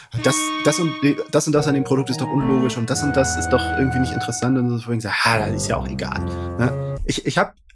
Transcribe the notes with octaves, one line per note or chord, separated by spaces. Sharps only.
D#4 C#6
B2 F#3 A#4 C#5 F#5
D#3 G#5 A#5
A#2 D3 D#3 A3
E2 G#2 F#5
G1
C2
F2
C#3